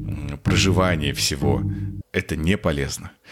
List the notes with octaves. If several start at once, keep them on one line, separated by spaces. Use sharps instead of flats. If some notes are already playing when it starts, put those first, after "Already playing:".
Already playing: G#1 G2 D#3
G#1 G2 D#3
G#1 G2 D#3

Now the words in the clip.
проживании всего это не полезно.